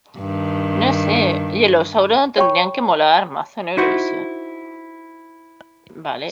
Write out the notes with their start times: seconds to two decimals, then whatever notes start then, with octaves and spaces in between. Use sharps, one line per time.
0.19 G2 D#3
2.38 C#5 G5 B5 C#6
3.77 D#4 E4 F#4 C5